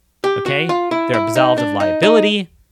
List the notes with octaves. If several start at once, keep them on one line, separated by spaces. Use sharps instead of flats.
G4
F#4
F4
E4
E4
D#4
D4
D#4
D#4